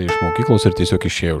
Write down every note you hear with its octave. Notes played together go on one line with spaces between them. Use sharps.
A4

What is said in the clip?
iš mokyklos ir tiesiog išėjo